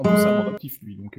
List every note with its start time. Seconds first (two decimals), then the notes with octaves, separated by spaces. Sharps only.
0.04 G#3